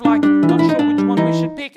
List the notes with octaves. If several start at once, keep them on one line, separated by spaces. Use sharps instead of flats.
G#2 D4
G3 D4
E3
F4
G#2 E4
D#4
G#2 D4
G3
E3 D#4